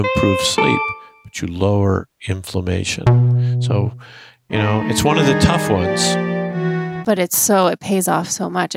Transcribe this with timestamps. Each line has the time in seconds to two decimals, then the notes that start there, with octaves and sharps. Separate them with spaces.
0.04 C5
0.58 A4 D6
3.06 B2
4.54 A3 D#4
5.06 D#3 G3 D4 D#4 G#4
5.80 F3 A#3 G4 D5
6.51 E3 F#4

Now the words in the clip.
improve sleep, but you lower inflammation. So, you know, it's one of the tough ones. But it's so, it pays off so much.